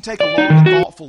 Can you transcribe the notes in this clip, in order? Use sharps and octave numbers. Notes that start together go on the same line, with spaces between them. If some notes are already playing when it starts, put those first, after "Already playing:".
D5
D#4
D#3
F#4